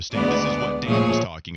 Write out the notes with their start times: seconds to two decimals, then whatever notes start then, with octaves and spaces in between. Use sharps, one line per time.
0.13 D2 G#3 B3 D5
0.84 A#2 F3 A3 G#4 C#5